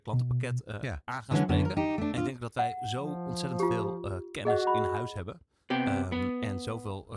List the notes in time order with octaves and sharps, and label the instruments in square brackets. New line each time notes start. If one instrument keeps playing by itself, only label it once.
[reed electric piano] B2
[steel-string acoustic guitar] D3 E3 F#3 G#3 C#4
F#2 D3 B3
A#4
D#4 G4
A3 D4
F4
[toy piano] F#5
[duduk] F3
[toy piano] F4 G4
[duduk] F#4 [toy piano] G#4 D#5 F#5
[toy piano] B5
[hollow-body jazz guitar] C3 B3 G4
B3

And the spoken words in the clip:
klantenpakket eh, Ja. aan gaan spreken. En ik denk dat wij zo ontzettend veel eh, kennis in huis hebben. Ehm, en zoveel